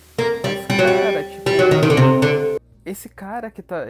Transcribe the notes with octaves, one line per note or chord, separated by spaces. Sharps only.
A#3
G3
G3
F#3
G3
G3
F#3
D#3
D#3
D3
C3
D3